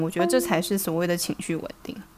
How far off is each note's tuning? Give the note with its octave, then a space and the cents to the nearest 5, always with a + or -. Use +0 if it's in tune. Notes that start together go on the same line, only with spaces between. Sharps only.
F4 -15